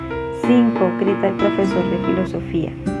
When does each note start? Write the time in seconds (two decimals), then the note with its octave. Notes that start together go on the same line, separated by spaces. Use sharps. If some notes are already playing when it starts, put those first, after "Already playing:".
Already playing: E4
0.11 A#4
0.43 A#2
0.76 A#2
1.07 A#2
1.39 E4
1.71 A#4
2.04 E4